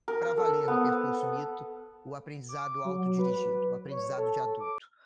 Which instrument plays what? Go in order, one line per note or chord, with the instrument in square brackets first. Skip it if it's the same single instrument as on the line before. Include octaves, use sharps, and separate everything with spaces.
[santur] A#4
A4
B3
[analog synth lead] D6
F#3
B4
C#5
A4
D6